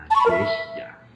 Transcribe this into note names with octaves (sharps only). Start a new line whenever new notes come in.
A5
C#6
B5
A#4
E5